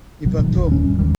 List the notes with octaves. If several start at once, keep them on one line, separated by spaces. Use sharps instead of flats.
A#1 B2 F#3
A#2 D3 D#3 F#3
E1 D2 G2 D#3
D#2 G3 C#4
G2
D#2 D#3 G3